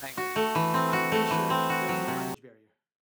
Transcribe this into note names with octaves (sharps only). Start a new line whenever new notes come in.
F#4
A3
E3
C4
F#4
A3
E3
C4
F#4
F#3
C3